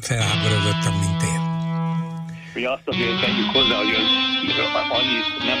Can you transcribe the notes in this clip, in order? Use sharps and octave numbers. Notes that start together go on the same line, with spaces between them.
D#3
E3
F#3
G3
G#3
C4
B3
C4
D4
D#4
C#4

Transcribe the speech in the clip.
felháborodottam, mint én. Mi azt azért tegyük hozzá, hogy ön annyit nem